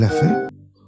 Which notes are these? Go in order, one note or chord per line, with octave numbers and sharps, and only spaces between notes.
D#3 F#5
C3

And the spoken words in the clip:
la fe,